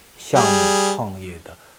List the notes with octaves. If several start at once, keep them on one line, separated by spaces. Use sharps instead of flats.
G3 G#4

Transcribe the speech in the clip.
项目创业的